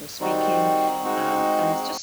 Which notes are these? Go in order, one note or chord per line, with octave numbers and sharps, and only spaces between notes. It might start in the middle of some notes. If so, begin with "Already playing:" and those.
D#3 G3 C4 D#4 F#4
G#3 C4 D#4 F#4